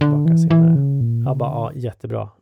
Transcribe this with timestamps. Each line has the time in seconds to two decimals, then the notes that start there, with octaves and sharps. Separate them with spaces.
0.01 D3
0.25 E3
0.50 E3
0.75 C#3
1.01 A#2
1.25 C#3
1.50 D3